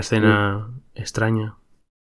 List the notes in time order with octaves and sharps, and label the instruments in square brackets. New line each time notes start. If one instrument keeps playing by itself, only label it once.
[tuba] A2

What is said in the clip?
escena extraña.